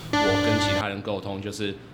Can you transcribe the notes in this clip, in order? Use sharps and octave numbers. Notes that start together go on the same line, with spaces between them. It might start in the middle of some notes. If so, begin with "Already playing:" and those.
G#2 D4
G2
F#2
G2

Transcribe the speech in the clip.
我跟其他人沟通，就是。